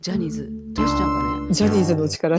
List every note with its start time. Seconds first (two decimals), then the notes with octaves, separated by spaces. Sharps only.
0.11 D2 A3
0.78 C#2 D4 C6 E6
1.62 G2 B2 D3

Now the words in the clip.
ジャニーズ。トシちゃんかね？ジャニーズの力。